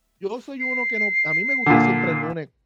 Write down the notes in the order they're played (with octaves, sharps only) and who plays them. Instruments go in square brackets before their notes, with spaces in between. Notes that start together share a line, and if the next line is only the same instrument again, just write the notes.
[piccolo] C7
[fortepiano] A#2 D3